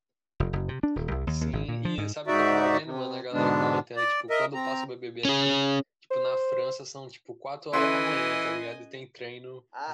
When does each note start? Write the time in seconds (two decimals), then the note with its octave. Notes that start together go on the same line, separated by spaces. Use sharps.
0.40 F1
0.53 F#1
0.69 C3
0.83 D4
0.96 D#1
1.11 C2
1.27 D#2
1.41 D#2
1.53 G#1
1.68 A#2
1.85 F3
1.98 G#2
2.27 G#2 D#4 F#4 D5 E5
2.85 C3
3.33 G#2 B2 D3 G#3 B3 D4
3.96 D5
4.30 A#4 D#5 E5
4.54 C4 A#5
5.25 C#4 G#4
6.10 C5
7.73 E3 C#4 A4 B4 D#5 E5 G#5 C6